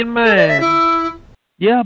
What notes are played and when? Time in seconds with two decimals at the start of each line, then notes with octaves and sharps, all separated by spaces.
0.25 A4
0.36 D5
0.48 E5
0.60 E4